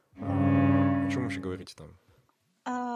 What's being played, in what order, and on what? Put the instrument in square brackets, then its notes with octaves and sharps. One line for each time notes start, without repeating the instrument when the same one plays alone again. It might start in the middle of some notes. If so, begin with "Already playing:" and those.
[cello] G2 C#3